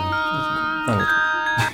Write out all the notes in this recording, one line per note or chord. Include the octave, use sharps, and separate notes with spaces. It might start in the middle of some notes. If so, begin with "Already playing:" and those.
Already playing: D#4
F6
G#6
G6
G#6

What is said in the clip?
ouais. dernier truc.